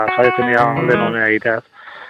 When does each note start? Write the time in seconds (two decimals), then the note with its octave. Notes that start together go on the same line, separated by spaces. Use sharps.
0.08 F#4
0.24 F#4
0.42 B3
0.60 C#3
0.77 E3
0.94 G#3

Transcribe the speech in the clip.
saiatzen dira alde honea egitea, ez.